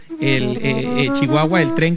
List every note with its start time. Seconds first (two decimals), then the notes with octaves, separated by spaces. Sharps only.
0.10 E4
0.17 D#4
0.39 G#3
0.54 B3
0.61 A3
0.83 B3
1.05 C#4
1.27 D#4
1.40 D#4
1.49 E4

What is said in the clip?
el eh, eh, Chihuahua, el tren